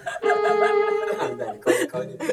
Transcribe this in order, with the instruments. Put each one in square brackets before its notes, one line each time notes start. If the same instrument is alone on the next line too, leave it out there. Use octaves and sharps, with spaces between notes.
[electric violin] G#4 [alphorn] A4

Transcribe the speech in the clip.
Ada kode kode